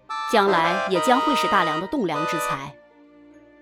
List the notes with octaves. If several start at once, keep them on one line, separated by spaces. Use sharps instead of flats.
A5 D6 E6
E3 D4 D#4 F4 C5 E5
C5 D5 E5 F5 G5 G#5
D#4 A#4 D#5 A#5 B5
B4 D5 D#5 A5 D6 D#6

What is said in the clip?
将来也将会是大梁的栋梁之才。